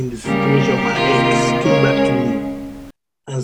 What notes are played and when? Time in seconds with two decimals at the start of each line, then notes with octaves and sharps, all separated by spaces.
0.24 C#3 G3 A#3 G4 A#4
0.95 C3 D#3 A#3 F4
1.64 C#3 G#3 C#4 A#4 C#5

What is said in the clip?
in the situation, my ex, came back to me and